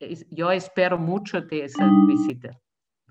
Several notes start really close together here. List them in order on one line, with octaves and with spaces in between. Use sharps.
D4 G3 D#4